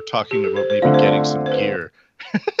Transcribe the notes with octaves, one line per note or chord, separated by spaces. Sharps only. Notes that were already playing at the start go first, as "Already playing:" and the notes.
Already playing: A4
G4
A4
C5
C5
D3 A3 C4 F4 D5
C5
D5
C5
B4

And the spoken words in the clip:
talking about maybe getting some gear.